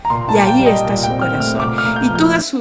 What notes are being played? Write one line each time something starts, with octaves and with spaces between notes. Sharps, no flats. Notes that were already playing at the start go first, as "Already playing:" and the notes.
A#5
A#2 C6
A5
A#3
G5
G3
D#5
A#2
G5
C4
F6
A3
F6
A#2 D6
F6
A#3
G6
F3
G6